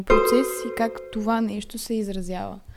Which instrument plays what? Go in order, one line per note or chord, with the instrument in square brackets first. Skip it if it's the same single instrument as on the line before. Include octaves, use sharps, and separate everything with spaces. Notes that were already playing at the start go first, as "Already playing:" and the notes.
[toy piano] F#4 A4 B4 [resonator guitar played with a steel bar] C5